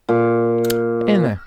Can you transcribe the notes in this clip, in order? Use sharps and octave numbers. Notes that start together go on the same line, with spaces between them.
A#2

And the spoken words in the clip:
Ε, ναι.